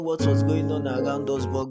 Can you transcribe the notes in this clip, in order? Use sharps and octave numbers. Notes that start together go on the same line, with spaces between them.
G#2 D#3 A3 C#4
A3 D#4 G#4 C5
F#2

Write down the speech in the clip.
what was going on around us, but